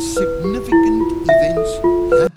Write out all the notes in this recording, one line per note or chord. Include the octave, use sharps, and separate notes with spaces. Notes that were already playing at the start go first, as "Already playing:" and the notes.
Already playing: E4
B4
G4
E4
F4
E5
A4
F4
B4